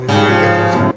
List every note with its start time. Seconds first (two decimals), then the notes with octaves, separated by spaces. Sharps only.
0.09 G#2 C#3 G3
0.28 F3 G4
0.73 F#2 A2 C#3